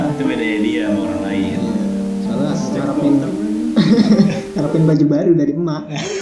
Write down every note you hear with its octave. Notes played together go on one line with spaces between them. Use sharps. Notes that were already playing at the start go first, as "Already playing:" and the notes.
Already playing: C4
A4
D#4
D4
A#3
C4
A#3
A3
G3
A#3
A3
A3
A3
C4
D4
C4
D#4
D#4
G4
A4
A#4
A4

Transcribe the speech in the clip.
itu bedanya dia sama orang lain Iya, soalnya Terus cek ngarepin ngarepin baju baru dari emak.